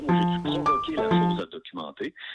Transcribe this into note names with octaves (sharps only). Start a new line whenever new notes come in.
F3
D3
D6
A3
F3